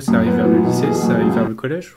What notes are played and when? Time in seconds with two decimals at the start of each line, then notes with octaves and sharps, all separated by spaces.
0.08 F#2
0.27 B3
0.45 E3
0.64 B2
0.83 G#4
1.03 F#3
1.21 C#2